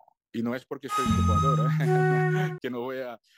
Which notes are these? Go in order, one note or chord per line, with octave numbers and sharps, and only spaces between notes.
D#6
F2 A3
D#3
F#4